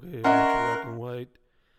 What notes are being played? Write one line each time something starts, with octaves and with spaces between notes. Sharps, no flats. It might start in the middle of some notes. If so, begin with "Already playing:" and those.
C#4 A#4 D#5 E5 F#5 C6